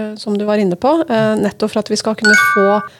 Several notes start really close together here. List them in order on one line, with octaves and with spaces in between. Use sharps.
F#6 G6 C#7 D6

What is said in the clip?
som du, var inne på. Eh, nettopp for at vi skal kunne få